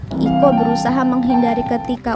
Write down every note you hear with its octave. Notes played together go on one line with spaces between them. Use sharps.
C2 C3 E3
F5
G5
G5
A5
G5
A5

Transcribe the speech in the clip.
Iko berusaha menghindari ketika